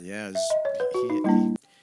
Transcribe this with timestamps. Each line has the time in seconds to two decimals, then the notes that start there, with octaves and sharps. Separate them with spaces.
0.35 E5
0.50 D#5
0.65 C#5
0.80 B4
0.94 F#4
1.10 D#4
1.24 G3 A#3 D4 E4